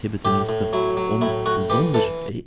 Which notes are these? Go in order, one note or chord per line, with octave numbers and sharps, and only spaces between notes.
A2 G4
A2
F#3 E4
F#3
A2 E4
A2 F#4
E3 G4
E3 A4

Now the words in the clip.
hebben tenminste om zonder eh,